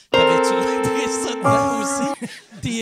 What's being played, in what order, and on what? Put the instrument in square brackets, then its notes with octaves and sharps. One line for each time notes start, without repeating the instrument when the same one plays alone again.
[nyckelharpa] C4 A4 [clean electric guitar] A#4 [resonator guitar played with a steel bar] C5
[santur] C#4 F5 D6